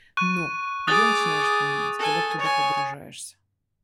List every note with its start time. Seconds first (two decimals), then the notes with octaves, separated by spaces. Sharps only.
0.17 C#6 F#6 D#7
0.87 G#4 D6 D#6 F#6 A6
1.98 A4 G#5
2.39 C#5 G#5